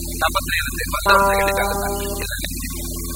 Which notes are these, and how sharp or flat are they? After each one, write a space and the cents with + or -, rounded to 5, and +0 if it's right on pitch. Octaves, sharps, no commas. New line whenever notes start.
G3 +10
G3 +40